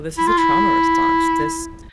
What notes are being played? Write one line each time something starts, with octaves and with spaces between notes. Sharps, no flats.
E4
F4
E4